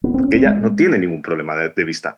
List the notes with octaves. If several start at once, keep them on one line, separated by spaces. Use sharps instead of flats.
B3
C4
C#4
C4
G#3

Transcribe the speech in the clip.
porque ella no tiene ningún problema de, vista.